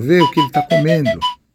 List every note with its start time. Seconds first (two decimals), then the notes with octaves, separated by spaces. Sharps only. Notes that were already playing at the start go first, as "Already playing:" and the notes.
0.20 B5
0.37 B5
0.54 F#5
0.70 E5
0.88 D#5
1.05 E5
1.22 B5